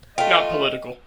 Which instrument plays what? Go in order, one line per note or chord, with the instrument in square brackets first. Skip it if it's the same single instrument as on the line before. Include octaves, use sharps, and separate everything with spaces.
[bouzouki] A3 F4 [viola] D#5 [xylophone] G5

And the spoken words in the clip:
Not political.